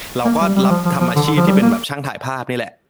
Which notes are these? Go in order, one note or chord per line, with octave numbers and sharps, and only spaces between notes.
A#3
G3
G3
F3
F3
F3
D3
D3
F3
G3
A#3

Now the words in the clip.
เราก็รับทำอาชีพที่เป็นแบบช่างถ่ายภาพนี่แหละ